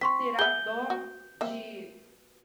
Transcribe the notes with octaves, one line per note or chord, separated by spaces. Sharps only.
C4 C6 C#6 B6
G#4 E5 G6 G7
F#4
A#3 C4 E5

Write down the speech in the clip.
terá dó de